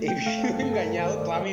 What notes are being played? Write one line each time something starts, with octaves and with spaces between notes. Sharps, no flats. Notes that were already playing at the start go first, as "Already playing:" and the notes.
Already playing: A3
G5
A3 F5
A4
G2 A4
A4
A#4
D#3 C5
D5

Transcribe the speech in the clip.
he vivido engañado toda mi